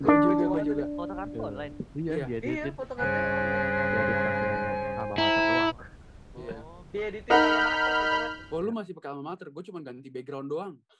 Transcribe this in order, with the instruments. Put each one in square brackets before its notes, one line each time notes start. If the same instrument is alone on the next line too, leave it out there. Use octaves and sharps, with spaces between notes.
[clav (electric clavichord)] D4 D5
[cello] G2 C#3 [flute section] C5 G#5 [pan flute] F#6
[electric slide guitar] E4 [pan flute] A#5
[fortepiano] D#4 A#4 F#5 [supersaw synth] B5 F6 G6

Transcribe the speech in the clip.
Gue juga, gue juga. Foto kartu online. Iya, Iya. Iya, foto kartunya online. dia edit pakai alma mater doang. Iya. Oh. Dia editin alma mater kocak banget. Oh lu masih pakai alma mater, gue cuma ganti background doang.